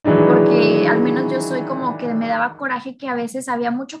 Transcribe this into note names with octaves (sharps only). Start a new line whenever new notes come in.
D#3 E3 F#3 G#3 D4 D#4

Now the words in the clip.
porque al menos yo soy como que me daba coraje que a veces había mucho